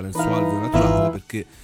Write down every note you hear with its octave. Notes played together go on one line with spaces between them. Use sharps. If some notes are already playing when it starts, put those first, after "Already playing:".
E3 D#4 B4 F5
G#1 E3 E4 F4